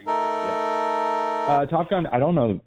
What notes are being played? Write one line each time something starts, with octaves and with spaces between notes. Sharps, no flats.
A3 D#4 A4 A#4